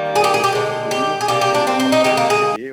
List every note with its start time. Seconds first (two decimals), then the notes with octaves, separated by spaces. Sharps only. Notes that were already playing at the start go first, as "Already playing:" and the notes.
Already playing: D#3 G3 A#3
0.15 G#4
0.24 G4
0.34 G#4
0.44 G4
0.52 D3 G#3
0.91 G4
1.21 G#4
1.28 C3 G3 A#3 G4
1.41 G4
1.54 D4
1.67 C4
1.80 C4
1.92 D#4
2.04 D3 F3 G4
2.09 G#3
2.17 A#3
2.30 G#4